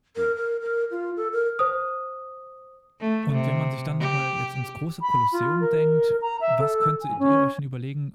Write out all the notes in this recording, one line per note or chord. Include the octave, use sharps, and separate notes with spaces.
A#4
A#4
A#4
F4
A4
A#4
C5 D#6
A3
C3
G4
B5
F4
A#4
A#5
E5
A4
G#5
C#4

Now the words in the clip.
Ja. Und wenn man sich dann nochmal jetzt ins große Kolosseum denkt, was könntet Mhm. ihr euch denn überlegen?